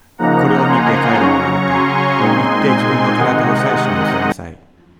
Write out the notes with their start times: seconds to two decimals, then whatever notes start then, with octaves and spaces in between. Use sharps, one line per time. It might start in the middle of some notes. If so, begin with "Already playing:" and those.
0.18 C#3 F3 A#3 D#4 F#5 A#5
0.68 G#5 C6
1.18 C#3 F#3 C#4 A#5 C#6
1.68 G#5 C6
2.18 A#2 G#3 C4 D#4 G#5 C6
2.68 G#5 C6
3.18 C3 D#3 G#3 D#4 D#5 F#5